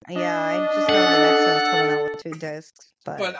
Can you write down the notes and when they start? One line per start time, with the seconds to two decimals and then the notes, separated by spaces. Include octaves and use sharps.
0.16 D4 D#5
0.89 A4 F#5